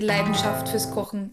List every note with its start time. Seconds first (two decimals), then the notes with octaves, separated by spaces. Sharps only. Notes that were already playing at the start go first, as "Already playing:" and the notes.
0.08 E2
0.17 G#3
0.26 G3
0.34 A2
0.43 C3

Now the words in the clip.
Leidenschaft fürs Kochen